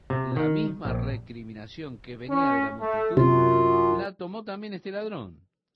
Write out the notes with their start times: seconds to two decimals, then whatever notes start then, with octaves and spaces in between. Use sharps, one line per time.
0.10 C3
0.36 D#3
0.85 A#1
2.29 C#4
2.80 A3
3.17 F#2 C3 F4